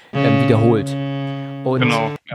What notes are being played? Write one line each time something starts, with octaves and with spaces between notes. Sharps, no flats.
C#3
C#3
D3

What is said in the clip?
ähm, wiederholt. Und genau, ja.